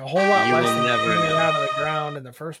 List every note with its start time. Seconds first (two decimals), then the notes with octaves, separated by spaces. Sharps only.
0.17 G4
0.64 D#5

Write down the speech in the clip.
A whole lot you less than never it out of the ground in the first